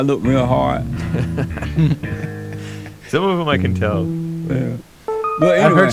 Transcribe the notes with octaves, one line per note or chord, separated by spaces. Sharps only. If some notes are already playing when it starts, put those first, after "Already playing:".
D#1 C2 A2 C#3
E2 A2
D2
G#2 D#3
F#2
E3
A4
D#6
D#5
D6